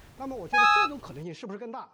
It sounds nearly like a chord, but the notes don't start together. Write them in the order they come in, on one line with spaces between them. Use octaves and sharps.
G#5 D#6 E6